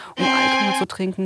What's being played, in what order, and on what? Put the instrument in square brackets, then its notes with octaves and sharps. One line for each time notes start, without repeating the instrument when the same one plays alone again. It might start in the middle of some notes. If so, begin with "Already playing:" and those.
[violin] C4 G#5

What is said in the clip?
um Alkohol zu trinken.